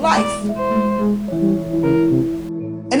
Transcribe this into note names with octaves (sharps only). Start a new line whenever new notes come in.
A3 D5
G#3
C5
A3
G#3
G3
C#3 A#4
C3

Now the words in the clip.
life. And